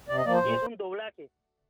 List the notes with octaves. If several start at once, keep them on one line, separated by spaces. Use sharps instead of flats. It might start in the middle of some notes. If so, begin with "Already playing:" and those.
C3 D5
D#5
F3 A#3 D5
C5
A#2